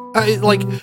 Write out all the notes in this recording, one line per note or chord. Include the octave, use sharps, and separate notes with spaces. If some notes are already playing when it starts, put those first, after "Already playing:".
Already playing: B3
B2
G3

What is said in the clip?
like